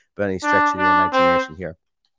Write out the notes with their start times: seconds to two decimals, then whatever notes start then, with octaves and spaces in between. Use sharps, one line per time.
0.43 D4
0.78 D4
1.13 C4